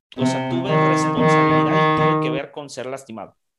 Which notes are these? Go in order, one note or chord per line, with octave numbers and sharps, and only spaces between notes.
C3
D#3
D#3
D#3